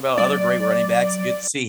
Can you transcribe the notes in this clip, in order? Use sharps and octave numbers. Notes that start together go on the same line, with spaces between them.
F#3 D5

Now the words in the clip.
about other great running backs. Get to see